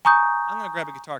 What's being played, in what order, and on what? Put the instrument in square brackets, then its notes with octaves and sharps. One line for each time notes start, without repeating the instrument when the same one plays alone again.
[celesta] G#5 A#5 C#6 D#6 G6